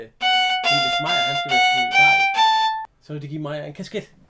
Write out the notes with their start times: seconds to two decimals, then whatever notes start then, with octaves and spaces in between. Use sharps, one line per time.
0.22 F#5
0.64 F5
1.07 F5
1.50 F#5
1.92 G5
2.35 A5